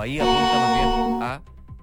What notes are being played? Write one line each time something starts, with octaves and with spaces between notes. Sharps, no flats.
A#3 F#4